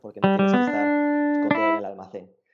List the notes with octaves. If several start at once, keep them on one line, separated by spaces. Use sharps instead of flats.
G3
G3
B3
D4
D4
E4